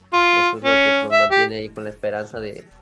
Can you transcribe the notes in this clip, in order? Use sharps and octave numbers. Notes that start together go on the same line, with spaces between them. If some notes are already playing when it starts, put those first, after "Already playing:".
F4
C#4
E5
G4